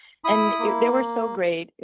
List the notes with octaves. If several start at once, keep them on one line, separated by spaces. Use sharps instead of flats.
E4 B5 D#6
A#3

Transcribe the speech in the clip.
and it, they were so great.